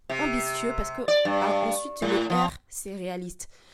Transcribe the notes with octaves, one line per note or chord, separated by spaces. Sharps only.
C3
D5
G2
A2
F3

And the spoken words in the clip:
ambitieux parce que ensuite, le R, c'est réaliste.